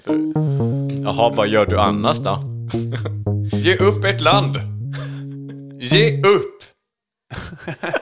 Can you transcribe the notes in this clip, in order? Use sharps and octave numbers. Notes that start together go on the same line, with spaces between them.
D#3
D#3
C#3
A#2
C#3
F#2
G#2
A#2
C#3
A#2
A#2
G#2
G#2
G#2
G#2
A#2
C#3
G#2
A#2
C#3
D#3
C#3